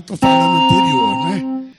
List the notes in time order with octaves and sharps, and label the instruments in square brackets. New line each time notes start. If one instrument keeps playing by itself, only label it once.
[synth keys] C4 [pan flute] A#5